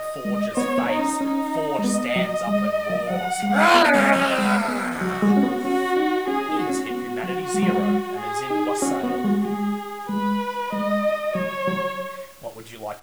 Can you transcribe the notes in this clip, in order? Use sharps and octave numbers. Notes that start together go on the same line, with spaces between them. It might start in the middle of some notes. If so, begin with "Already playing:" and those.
Already playing: D#5
G#3
B3 C#5
B3
D#4
C#4
C#4 D#4
G#3
B3 D#5
F#3
G#3
F#3
F#3 F#5
G#3
B3 D#5
B3
G#3
F#3
G#3
B3
F#3 F#4
G#3
C#4
B3
C#4 F#4
D#4
C#4 G#4
D#4
F#4
C#4
B3 F#4
F#3
G#3
F#3
G#3
G#4
D#4
C#4 F#4
B3
G#3
G#3 G#4
G#3 B4
G#3 D#5
F#3 C#5
F#3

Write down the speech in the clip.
Forge's face. Forge stands up and roars. He has hit humanity zero and is in Wassail. What would you like